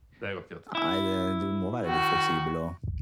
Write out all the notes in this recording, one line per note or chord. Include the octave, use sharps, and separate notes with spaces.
E4
D#3 F#4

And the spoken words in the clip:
Det går ikke. Nei, det, Du må være litt fleksibel og,